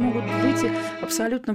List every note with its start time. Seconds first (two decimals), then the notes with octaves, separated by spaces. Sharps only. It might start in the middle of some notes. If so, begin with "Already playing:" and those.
Already playing: A2 G#3
0.28 E4
0.73 E4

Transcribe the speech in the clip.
могут выйти абсолютно